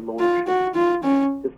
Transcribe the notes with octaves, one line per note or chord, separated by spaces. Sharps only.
F4
F#4
F4
C#4